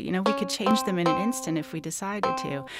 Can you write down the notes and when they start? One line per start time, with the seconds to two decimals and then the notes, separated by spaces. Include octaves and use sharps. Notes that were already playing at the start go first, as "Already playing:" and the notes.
0.26 C#4
0.66 C4
1.06 C4
2.23 C4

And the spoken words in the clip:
You know, we could change them in an instant if we decided to.